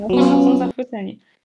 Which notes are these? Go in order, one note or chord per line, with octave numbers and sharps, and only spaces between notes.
F#3 B3 C#4 F4